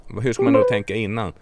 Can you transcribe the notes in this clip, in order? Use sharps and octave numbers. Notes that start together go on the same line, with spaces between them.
G4
C#4
C5
B4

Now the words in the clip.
hur ska man då tänka innan?